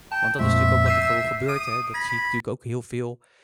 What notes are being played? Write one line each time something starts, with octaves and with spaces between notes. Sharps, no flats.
G5 A5
F2 A#2 F3 G#3 A3 E5
E6 G6 C7 D#7 E7
D#6 D7 D#7
B5 G#6 A#6